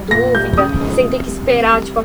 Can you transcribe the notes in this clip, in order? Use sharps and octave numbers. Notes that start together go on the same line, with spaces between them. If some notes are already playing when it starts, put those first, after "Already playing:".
A#2 A#6
G3 G6
C#3 D#6
F3 G#3
C3
G3
C3
G3